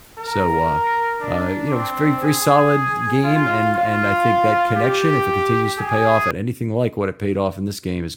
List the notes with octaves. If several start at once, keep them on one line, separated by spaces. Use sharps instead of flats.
A#4
D4
C4
G#4
F4
F4
G4
G#4